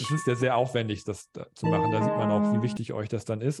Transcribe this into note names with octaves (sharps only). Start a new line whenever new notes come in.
C#6 A6
E3 D#4 A#4 A5
G#3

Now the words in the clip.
es ist ja sehr aufwendig, das da zu machen. Da sieht man auch, wie wichtig euch das dann ist.